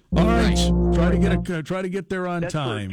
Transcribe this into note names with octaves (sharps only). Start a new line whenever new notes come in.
B1 F3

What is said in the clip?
All right. Try to get a, uh, try to get there on That's time.